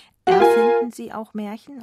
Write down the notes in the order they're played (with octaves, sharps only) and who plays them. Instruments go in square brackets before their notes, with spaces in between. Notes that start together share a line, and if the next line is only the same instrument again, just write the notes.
[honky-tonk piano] F#4 G4
[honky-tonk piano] F4 G#5 [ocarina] A#4